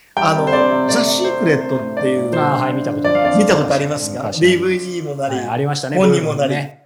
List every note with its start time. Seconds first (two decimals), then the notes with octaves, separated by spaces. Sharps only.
0.17 G3 G5
0.35 C3
0.47 C5
0.53 C4 D5
0.71 C3
0.88 A3 D5
1.06 C3
1.24 C4 C5
1.43 C3
1.61 A3 C5
1.79 A2
1.97 D4 D5
2.15 A2
2.33 G3 C5
2.51 D3 C5
2.69 D4
2.87 D3
3.04 F3 D5
3.15 F5
3.23 F2 D5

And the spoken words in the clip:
あの、ザ・シークレットっていう、ああ、はい、見たことあります。見たことありますか？昔あります ?DVD もなり、はいありましたね。本にもなり、ね。